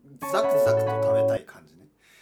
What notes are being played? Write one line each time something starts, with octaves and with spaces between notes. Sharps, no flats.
C#4 A5 C#6
E5 A5
C#4 F#5 B5
A4
A2 F#4
A4
C#4 F#5 B5
A2